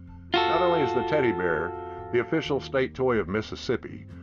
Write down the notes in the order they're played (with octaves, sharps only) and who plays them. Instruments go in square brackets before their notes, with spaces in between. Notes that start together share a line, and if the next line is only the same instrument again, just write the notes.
[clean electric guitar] F4 F#4 A4